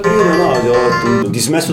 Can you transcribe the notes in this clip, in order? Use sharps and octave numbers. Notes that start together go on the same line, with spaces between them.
F3
D#3
G4
A5
A#2
F4
G3